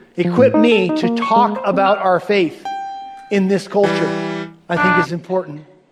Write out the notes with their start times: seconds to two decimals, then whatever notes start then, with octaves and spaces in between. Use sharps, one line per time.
0.25 F3
0.38 A2
0.54 D#4
0.72 A4
0.89 D#4
1.03 A#3
1.22 C#6
1.36 G#3
1.56 C5
1.73 C4
1.86 F6
2.65 G5
3.83 E3 G3
4.76 B1 D4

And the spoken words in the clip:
equip me to talk about our faith in this culture, I think is important.